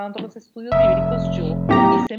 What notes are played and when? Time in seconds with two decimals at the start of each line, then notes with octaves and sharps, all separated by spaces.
0.72 F1 E5
1.69 A2 F#3 B3 C#4 G4 A#5